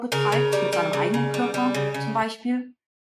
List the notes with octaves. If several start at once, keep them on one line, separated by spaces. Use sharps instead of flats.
C#3 A#4
C#3
G3
G3
C#3
C#3
G3
G3
C#3
C#3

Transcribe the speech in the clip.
betreibt mit seinem eigenen Körper zum Beispiel,